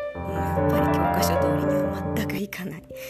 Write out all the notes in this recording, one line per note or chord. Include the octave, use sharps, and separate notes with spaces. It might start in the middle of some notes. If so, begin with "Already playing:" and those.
Already playing: D5
F2
F2
D3 C#5
F2 D5
E5
F2
F5
F2 D5
C#5
D3
G3
C#5
F2 D5
D3